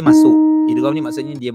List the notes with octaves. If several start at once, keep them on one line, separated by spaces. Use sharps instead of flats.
D#4